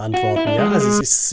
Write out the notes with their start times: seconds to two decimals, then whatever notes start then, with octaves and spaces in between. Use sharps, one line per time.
0.14 F#4
0.36 E4
0.47 D4
0.58 G#3
0.70 G#3
0.80 G#3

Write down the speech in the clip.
Antworten, ja. Also es ist.